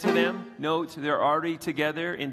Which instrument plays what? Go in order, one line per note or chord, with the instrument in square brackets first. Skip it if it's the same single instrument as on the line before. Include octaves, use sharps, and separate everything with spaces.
[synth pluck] G#3 A#3 G4